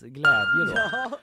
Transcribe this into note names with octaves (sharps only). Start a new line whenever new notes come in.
F6
G6